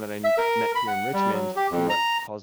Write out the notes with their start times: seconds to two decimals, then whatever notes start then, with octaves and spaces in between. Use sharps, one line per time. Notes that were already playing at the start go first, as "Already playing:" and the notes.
0.24 E5
0.38 A#4
0.75 B5
0.87 F#5
1.13 G3
1.32 F#3
1.56 G4
1.71 F2
1.90 A#5